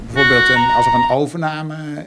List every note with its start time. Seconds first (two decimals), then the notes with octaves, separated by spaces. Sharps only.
0.16 F#4
0.56 A#5